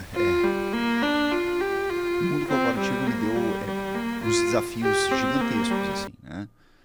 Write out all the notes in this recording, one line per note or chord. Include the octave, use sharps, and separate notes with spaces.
F4
G3
A#3
D4
F4
G4
F4
C4
G3
A#3
G3
G3
A#3
F4
G4
C4
A#3
G3